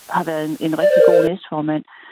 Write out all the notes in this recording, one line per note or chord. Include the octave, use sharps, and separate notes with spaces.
D5
C5
A#4
C5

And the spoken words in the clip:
har været en, en rigtig god næstformand.